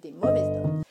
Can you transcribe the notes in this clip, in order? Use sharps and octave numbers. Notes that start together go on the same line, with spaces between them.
G1 D#5
D#3